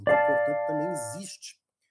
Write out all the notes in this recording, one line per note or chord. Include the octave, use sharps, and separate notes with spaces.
D5 F5 A5